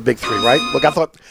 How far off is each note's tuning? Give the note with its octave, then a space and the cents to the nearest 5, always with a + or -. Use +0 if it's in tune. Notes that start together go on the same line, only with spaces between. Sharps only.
F4 +0 D#6 +0